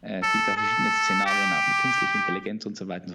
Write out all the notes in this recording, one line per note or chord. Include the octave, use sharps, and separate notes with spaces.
A4
A4
G4